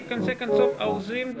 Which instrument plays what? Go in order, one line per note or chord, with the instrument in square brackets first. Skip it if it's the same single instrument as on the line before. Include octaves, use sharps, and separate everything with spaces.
[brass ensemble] G#2 D#3 F#3
D#2 C#3 G#3 G#4 C#5
F#2 D#3 F#3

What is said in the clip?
в конце концов, аузвим